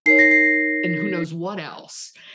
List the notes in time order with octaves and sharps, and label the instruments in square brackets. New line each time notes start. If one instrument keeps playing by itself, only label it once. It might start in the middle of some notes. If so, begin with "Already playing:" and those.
[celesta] D#4 A#4 C#5 C7
A#6
C7